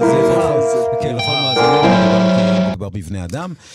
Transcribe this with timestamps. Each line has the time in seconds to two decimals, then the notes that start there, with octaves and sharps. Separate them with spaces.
0.01 A#3 E4 A#4
1.19 G5
1.56 D3 A#4 C5 G#5
1.83 F#3 G3 C#4 E4 C5 F5